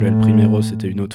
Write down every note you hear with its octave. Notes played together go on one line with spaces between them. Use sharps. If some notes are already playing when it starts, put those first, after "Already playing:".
Already playing: A2